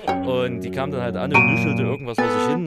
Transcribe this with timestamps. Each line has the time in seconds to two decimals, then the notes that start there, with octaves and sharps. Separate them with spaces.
0.08 F#2 C#5 G5
1.34 A#2 F#4 A#5 D7 D#7
2.18 B3 A4 G#5